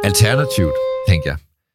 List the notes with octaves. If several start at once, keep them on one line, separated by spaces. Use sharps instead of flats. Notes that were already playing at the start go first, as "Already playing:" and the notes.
Already playing: G#4
C5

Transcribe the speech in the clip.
Alternativt, tænker jeg.